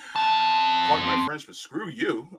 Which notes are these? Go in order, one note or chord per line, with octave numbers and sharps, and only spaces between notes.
C4 A5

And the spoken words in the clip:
pardon my french but screw you.